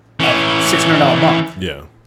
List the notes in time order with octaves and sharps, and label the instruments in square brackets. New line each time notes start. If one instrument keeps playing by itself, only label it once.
[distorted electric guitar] E3 C#4